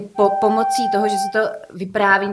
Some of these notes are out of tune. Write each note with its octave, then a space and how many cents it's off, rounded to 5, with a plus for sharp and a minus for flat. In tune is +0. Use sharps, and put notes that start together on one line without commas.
G5 -5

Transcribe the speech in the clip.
po, pomocí toho, že si to vyprávím,